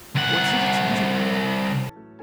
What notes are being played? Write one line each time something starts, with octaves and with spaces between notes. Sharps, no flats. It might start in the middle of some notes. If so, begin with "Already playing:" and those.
C2 F#5